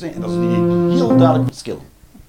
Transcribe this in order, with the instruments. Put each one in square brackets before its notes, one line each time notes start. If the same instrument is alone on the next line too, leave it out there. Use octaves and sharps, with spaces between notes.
[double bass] F3
[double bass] B2 [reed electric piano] C4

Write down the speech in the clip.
En dat is een heel duidelijk verschil.